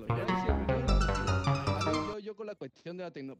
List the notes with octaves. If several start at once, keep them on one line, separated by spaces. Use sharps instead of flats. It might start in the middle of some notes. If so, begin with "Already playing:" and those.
A#2
F#3
C#2
C3
G1 D6 E6
E6 F#6
G2
E6 F#6
F#2 D#6 F6
C#3 D6
D#6
G2 D6 E6
D6 E6
D#3
C6 D6